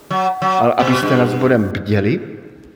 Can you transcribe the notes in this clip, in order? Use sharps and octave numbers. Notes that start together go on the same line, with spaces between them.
F#3
F#3
B2
G2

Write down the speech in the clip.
ale abyste nad sborem bděli